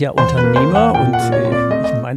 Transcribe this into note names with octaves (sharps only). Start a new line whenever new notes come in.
E2 C5
B4
A#3
C5
E2
F#5
A#2 G5
F#5
A#2
C#5
C4
D5
A3 D#5
D#5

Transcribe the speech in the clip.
ja Unternehmer und äh, ich meine